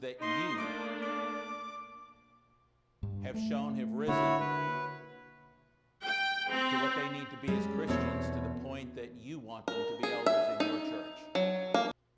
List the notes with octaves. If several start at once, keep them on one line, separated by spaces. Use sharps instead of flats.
A#3 D#4 D#5 C6
A3 A#3 D4 D6
D6
G2
A3
D3 A#3 E4 F#4 C#5
B4
G5
C4
G3 G#3 C#4
E2 B2 C4 A4 C#5
A#4
G#4
E5
D#4
F#3
A#3